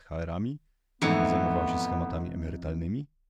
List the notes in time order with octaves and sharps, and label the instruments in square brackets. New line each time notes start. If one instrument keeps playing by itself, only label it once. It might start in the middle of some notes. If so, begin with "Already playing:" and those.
[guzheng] F2 E3 D#4 [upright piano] G#2 A3 C#7 [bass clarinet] B3